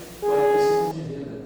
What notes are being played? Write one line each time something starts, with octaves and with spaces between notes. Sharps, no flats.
G#4